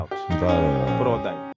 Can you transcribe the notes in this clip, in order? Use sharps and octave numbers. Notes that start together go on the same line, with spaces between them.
G4
D#4
C#4
C#4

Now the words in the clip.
out. Da, da, da. Prodaj,